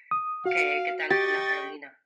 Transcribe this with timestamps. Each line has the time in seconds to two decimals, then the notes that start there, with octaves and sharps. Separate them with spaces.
0.11 D#6
0.46 F#4 F5
1.10 G4 D#5 G5 C#6 A6